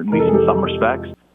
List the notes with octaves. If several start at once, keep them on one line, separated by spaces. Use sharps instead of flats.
F2 C3 E3 G#3 A#4
A4
G#4
G4 A4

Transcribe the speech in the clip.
at least in some respects.